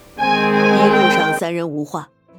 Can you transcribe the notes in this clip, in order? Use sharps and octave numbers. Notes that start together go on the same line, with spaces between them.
D#3 G#3 C4 G#5
G#5
G5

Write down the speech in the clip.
一路上三人无话。